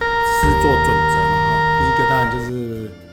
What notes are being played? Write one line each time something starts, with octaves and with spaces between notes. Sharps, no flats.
A#4
D#2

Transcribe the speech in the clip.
施作准则嘛，哈，第一个当然就是